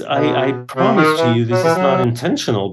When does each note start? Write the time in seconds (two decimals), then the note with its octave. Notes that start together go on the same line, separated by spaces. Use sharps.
0.14 B2
0.76 C3
0.96 D#3
1.18 E3
1.51 F#3
1.63 E3
1.75 F#3